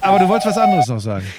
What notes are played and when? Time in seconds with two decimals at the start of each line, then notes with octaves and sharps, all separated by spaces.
0.02 G5
0.16 F#5
0.30 D#5
0.44 D#5
0.58 F#5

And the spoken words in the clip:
Aber du wolltest was anderes noch sagen.